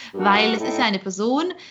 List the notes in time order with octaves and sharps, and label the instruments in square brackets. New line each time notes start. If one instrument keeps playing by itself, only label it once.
[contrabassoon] G2 [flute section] D4 F#4 A#4 F#5
[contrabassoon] A2 [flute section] D#4 A4 D#5 G5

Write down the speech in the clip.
weil es ist ja eine Person,